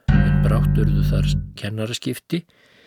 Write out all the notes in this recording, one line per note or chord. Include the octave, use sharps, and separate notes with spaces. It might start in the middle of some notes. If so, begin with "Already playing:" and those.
G1 F#2